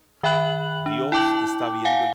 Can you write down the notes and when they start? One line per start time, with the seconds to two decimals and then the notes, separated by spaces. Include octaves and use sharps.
0.23 D#3 E5 G5 B5 F#6 F#7
0.86 D4
1.12 E4 G5 A5 D6 G6 F#7
1.85 F5 F#5 G#5